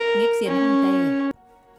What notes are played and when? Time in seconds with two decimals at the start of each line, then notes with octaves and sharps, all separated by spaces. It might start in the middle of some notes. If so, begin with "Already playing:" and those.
Already playing: A#4
0.47 C#4